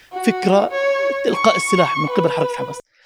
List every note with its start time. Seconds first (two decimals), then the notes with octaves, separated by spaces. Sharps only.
0.13 F#4
0.71 C#5
1.34 C#6
2.10 B4